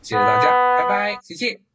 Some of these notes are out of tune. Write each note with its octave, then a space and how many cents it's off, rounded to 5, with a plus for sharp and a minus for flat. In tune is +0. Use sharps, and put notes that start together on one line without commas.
B3 +10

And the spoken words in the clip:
谢谢大家，拜拜，谢谢。